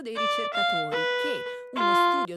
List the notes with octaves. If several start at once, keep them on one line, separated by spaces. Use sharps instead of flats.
D5
F5
B4
F4